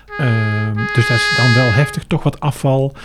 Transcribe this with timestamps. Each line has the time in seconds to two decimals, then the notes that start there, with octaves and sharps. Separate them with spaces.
0.11 G#4
0.78 G#4